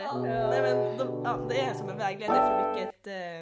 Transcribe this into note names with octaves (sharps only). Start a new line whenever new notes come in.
B2 G#4
B2 D3 G4
G2 B3 A4 D5 E5 G5